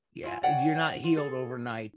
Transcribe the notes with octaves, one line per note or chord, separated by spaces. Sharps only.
E4 F4 G#5
C#5 D5 F#5 G5
F4
G#4 A4